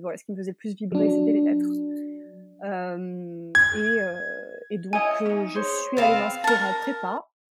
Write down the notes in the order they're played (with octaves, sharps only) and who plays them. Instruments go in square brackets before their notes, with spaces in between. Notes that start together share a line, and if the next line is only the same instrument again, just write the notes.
[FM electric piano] F#3 D4
[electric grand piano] G#6
[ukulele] E4 C#5 D#5 [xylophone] G#5
[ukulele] C#4 D#4
G#4 C5 C#5
[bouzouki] B3 C4 F5
[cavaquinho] A#4 A5